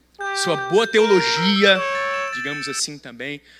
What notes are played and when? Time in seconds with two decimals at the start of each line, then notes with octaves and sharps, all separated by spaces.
0.20 G4 G6
0.40 G6
0.58 G6
0.78 G6
0.98 A#4 D7
1.17 D7
1.37 E6
1.56 E6
1.75 C#5 E7
1.95 A6
2.14 E7
2.33 A6
2.52 C#7